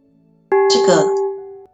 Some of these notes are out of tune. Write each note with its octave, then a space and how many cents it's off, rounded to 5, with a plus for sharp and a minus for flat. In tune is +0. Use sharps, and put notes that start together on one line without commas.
G4 +0 G#5 +30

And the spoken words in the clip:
这个